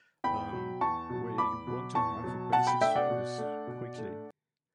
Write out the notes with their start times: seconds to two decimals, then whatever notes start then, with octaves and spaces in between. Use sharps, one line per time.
0.24 E2 G5 B5
0.53 B2 F#3
0.81 E2 A5 C#6
1.10 B2 F#3
1.38 E2 B5 D6
1.67 B2 F#3
1.95 E2 A5 C#6
2.24 B2 F#3
2.52 B2 F#5 A5
2.67 G5 B5
2.81 A3 D4 E5 G5
2.95 D5 F#5
3.10 B2
3.38 A3 D4
3.67 B2
3.96 A3 D4